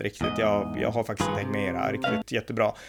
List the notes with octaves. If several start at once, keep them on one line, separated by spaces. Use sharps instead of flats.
E2 G#2 D#5
G2 D#3 F4 G#4 B4
C3
A3 C#4 B4 D#5 F5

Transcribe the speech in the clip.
riktigt, jag, jag har faktiskt inte tänkt mera riktigt jättebra.